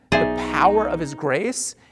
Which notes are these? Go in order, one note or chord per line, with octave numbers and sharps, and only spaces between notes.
B1 B3 D#4 G#4 C5 D5 E5